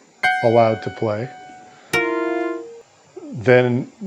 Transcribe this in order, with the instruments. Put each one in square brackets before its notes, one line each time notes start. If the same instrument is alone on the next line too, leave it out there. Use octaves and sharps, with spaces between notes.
[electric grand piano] F#5 G6 C7
[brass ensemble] E4 F4 [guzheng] A#4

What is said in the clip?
allowed to play, then